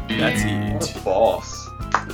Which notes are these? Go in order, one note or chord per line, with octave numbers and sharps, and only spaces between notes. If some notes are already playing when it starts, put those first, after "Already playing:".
A2
D#3
B3
G#2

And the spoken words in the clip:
That's What it. a boss.